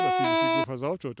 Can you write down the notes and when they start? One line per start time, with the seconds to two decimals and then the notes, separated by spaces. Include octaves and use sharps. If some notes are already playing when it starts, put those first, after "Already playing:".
Already playing: F#4
0.24 E4